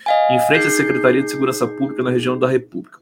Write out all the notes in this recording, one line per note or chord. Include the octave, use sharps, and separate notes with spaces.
D#5 F5 G#5
D#4 G#4 G6 C7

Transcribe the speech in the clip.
em frente à Secretaria de Segurança Pública na região da República.